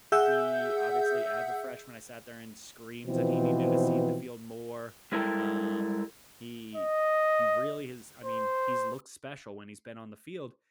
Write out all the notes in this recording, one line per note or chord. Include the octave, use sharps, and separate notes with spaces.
G#4 E5 F#5 E6 G6
B2 E3 F3 C4
G3 G#3 E4 A4 A#4 G5
D#5
C5